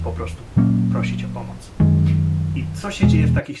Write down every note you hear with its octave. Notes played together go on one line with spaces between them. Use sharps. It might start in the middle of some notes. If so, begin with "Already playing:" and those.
Already playing: E2
A#2 F#3 A#3 C#4
F#2 D#3 G#3
E2 B2 G#3